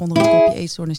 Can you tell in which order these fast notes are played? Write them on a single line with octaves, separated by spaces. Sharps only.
E4 G4 G#4